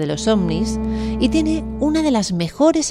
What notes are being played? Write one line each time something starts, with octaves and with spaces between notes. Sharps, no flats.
C2 A3